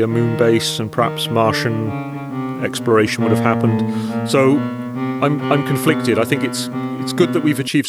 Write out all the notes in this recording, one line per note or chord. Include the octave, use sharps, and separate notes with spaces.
D#3
D#3
D3
C#3
C3
B2
A#2
A2
A#2
B2
C3
C3
B2
B2
C3
B2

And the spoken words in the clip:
a moon base and perhaps Martian exploration would have happened. So I'm I'm conflicted. I think it's it's good that we've achieved